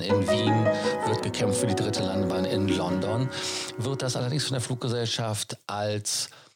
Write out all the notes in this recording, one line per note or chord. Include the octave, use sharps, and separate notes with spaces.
G#2 B4
F#3 D#5
D#3 G#5
G#2 D#5
G#2 B4
F#3 A4
E2
F#3 B3
B2 C#4
F#4
E2 E4
E2 C#4
F#3 C#4
F#2 C#4
F#3
D#3
F#2
F#2